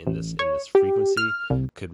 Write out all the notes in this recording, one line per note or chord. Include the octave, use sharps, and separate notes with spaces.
A1
C#5
G4
F6
C2